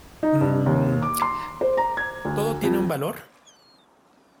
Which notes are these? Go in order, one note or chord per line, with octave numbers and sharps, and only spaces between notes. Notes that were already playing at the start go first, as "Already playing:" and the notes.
D#4
G2
D#2
D6
C6
C5
A#5
G#6
D2
F2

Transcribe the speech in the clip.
mm, todo tiene un valor.